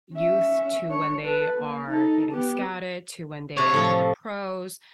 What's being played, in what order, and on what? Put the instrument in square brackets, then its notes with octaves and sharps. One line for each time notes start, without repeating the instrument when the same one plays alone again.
[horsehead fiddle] C#4 E5
D4 C#5
A4 B4
A#3
D#4 A4
B3 G4
[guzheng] C3 C5 A5 [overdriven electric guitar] C#5
[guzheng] A2 F3